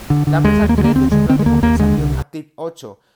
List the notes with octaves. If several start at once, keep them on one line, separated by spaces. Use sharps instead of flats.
D3
D3
D#2 G#3
D#2
A#3
D3 G#3
A#3
D#2 C4
D3 G#3
D3 C4
G#3
D#2 A#3
D#2 A#3
D3 G#3
C2